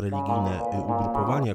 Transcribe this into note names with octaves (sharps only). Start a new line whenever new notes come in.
C#3
A#2
B4
A#2
C#3
A#2
C#3
E2